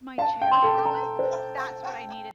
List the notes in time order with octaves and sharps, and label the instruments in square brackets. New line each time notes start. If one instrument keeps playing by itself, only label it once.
[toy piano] F5 [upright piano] A5
[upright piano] G5
[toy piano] C6
[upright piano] A4
[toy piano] A#5
C5